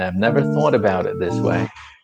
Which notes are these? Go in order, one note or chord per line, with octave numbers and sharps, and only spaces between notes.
D3 A3 D4 A#4
A4
A#2 G3 C4 D#4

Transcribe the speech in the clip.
I've never thought about it this way.